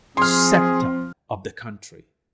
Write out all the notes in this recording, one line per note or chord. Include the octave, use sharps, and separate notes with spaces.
F3 C4 G#4 C6 F6